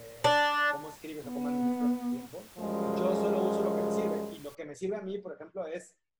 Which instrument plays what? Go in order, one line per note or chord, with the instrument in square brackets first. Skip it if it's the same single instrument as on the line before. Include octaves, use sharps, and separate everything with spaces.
[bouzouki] D4
[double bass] B3
[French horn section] F#2 F3 G3 G#3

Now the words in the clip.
cómo escribes o cómo administras tu tiempo. Yo solo uso lo que me sirve. Y lo que me sirve a mí, por ejemplo, es